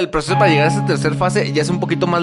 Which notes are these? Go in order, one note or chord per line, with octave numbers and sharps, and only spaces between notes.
C#3 G#3 C#4 D4 G#5